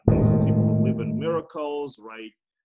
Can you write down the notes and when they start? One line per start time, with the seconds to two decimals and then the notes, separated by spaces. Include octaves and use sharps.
0.07 A2 D#3 G#3